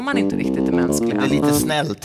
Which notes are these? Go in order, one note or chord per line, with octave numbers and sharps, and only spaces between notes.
G2
G1
C2
C2
F2
D2
A#2
G#2
D2
D3
B1